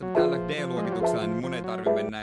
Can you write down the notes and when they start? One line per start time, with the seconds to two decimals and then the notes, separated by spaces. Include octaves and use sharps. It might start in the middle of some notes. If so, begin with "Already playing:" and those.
0.02 F#3
0.15 F3 F4 G#4 B4 E5 A5
0.57 F3
0.77 G#3
0.85 G3
0.92 F#3
1.00 F3 F4 G#4 B4 E5 A5
1.22 F3
1.43 F3
1.64 F#3
1.86 G3 F4 G#4 B4 E5 A5